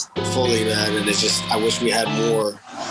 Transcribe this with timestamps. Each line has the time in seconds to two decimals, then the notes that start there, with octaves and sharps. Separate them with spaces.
0.17 G#1 F3 B3 G#4
0.45 D#5 F#5
0.79 F#3 G3
1.27 D#2 C5
2.06 D3 D4 E5 G#5 E7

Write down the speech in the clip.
fully, man. And it's just I wish we had more